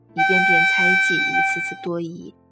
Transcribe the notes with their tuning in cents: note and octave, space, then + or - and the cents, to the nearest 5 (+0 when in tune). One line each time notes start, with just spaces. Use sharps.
G5 -20